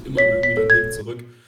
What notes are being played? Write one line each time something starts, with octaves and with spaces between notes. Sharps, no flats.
C#5 B6
B6
A4
G#6